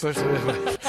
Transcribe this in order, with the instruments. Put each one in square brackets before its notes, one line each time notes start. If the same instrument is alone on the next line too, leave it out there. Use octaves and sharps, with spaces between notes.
[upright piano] F2 D#3 G3 C#4 [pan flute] G4
[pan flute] F4
G4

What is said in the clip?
Depois saber mais.